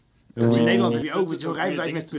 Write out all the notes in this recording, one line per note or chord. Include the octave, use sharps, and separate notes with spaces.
A#2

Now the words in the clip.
Dat is in Nederland heb je ook zo'n rijbewijs met doen.